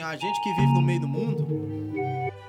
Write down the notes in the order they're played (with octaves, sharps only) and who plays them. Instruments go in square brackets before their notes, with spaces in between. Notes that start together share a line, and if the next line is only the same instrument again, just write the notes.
[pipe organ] G#5 A#5
[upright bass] C#3 A#3
[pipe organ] D3 D#3
G#2
C3 F#5